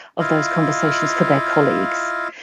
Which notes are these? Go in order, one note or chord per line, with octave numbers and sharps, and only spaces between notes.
E4 F4 D#5 F5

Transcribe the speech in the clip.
of those conversations for their colleagues.